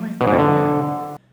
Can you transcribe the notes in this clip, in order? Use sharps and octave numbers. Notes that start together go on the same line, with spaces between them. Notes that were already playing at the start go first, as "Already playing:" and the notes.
B2
G#2
F2
D3